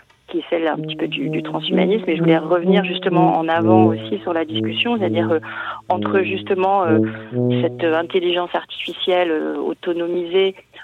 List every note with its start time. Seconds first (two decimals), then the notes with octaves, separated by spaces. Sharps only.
0.77 D#3
1.23 D#3
1.70 F#3
2.17 E3
2.64 F#3
3.11 E3
3.58 A2
4.52 A2
4.99 A2
5.91 G#2
6.85 A2
7.33 B2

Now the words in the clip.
qui est celle un petit peu du, du, transhumanisme. Et je voulais revenir justement en avant aussi sur la discussion, c'est-à-dire entre justement cette intelligence artificielle autonomisée